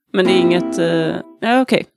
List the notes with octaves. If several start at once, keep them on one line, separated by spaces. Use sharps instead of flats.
A#3 C4 E4 G4